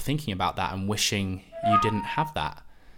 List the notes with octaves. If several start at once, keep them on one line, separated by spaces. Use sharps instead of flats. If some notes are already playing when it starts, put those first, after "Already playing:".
E5
F5
D#6
A#5